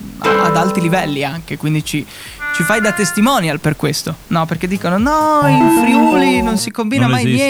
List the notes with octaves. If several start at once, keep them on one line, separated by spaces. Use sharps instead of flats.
G3 C4 A4 B4 C5 D5
D4
F4
D3 A5
E4
A#3
F#3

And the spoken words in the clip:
a- ad alti livelli anche, quindi ci, ci fai da testimonial per questo. No, perché dicono no, in Friuli non si combina Non mai esiste.